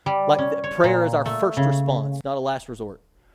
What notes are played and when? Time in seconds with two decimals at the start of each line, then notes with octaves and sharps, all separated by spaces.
0.06 G3
0.38 C#4
0.64 C#5
0.84 A#2
1.26 A3
1.57 C#3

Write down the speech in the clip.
Like prayer is our first response, not a last resort.